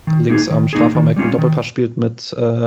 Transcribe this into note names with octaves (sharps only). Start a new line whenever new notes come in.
D#3
A#3 D#4 G#4
D#3
A#3 D#4 G#4
D#3
G3 C#4 F4
D#3